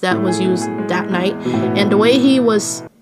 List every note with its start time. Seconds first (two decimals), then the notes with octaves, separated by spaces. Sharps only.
0.11 A2 A3
0.28 G#4
0.45 B2
0.61 G#4
0.78 G#3
0.94 G#3
1.12 E2
1.28 G#3
1.45 B2 E3
1.53 A2
1.62 B2 B3
1.78 A2